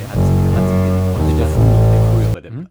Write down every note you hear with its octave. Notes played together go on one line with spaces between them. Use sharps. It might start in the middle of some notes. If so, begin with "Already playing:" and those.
F#1
F#2
D#2
A1